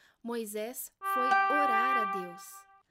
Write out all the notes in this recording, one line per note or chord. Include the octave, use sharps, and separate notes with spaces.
G4
G5